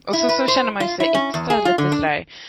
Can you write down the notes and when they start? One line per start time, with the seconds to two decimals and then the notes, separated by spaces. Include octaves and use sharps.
0.13 E4
0.29 B4
0.48 C5
0.80 F4
1.00 E4
1.14 C#4
1.34 E2
1.50 G#4
1.65 F4
1.78 D3
1.92 D4